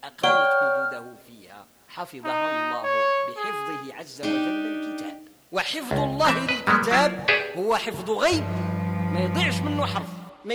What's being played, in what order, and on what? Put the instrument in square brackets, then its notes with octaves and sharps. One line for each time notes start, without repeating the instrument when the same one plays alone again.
[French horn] C#5 [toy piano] D5 F#5 C#6 [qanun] G5 [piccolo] F6
[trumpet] D#4
C#5
G#4
[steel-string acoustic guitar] D4 D#4 G4
[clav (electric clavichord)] C#2
E3 C4 E5
B4
G3 G#3 A#3 B3
F#3 E4 F4
G4 G#4 B4 D5 E5 F#5
[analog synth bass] G2 [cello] F3 G3